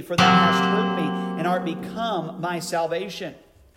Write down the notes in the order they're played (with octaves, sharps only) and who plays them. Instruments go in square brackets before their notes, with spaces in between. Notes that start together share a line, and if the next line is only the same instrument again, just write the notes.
[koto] F#3 A#3 C4 G4 C5 F#5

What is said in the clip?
for thou hast heard me, and art become my salvation.